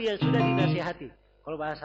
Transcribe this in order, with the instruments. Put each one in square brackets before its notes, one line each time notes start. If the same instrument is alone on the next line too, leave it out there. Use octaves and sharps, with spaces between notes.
[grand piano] C3 [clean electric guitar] D#3
[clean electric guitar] F4
D#3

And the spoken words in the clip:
yang sudah dinasihati kalau bahasa